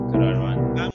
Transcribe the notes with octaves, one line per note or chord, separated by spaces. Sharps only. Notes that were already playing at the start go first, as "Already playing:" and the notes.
Already playing: C2 B2 G3
C2 E4
B2 G3